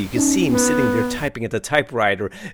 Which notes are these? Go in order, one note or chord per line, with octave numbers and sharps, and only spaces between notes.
C#4 D#4
B3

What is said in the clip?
You can see him sitting there typing at a typewriter